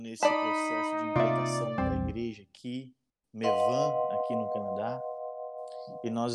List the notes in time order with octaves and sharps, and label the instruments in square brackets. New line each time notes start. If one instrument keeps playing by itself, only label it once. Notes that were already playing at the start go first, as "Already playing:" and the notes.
[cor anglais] D#4 [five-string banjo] D5 A5 [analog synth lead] B5
[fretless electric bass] C3 A#3 [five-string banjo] F4 E5 [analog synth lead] D5
[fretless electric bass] A#1 E2 G3 [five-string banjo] C4
[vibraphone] B4 D#5 F5 F#5 C6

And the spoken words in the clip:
nesse processo de implantação da igreja aqui, Mevan, aqui no Canadá e nós